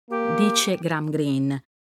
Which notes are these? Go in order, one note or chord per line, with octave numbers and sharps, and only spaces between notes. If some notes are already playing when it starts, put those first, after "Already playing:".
A#3 G4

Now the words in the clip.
dice Graham Greene.